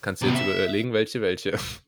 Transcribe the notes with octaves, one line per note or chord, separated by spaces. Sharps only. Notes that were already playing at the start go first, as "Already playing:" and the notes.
C3 B3
E5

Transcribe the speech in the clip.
Kannst du jetzt überlegen, welche welche